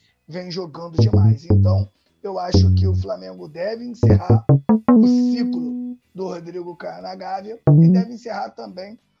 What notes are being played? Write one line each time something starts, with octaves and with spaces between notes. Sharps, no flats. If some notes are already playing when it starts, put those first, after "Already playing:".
A2
G2
A2
G2
F#2
A2
G2
A2
C#3
A3
B3
A3
B3
D3
E3
F#3